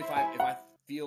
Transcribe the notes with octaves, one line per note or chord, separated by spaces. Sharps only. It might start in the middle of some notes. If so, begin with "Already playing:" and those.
Already playing: E4 C5 E5
G#5
F#5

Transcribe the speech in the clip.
if I if I feel